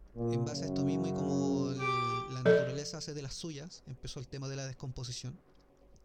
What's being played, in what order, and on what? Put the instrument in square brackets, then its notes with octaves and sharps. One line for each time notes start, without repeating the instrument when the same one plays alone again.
[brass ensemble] A#2
F#2 C#3
[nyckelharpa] G4 D6
[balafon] F3 A4 D5